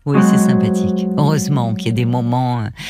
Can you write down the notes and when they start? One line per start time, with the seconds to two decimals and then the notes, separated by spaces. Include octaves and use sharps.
0.14 F#3 G#3 B3 C4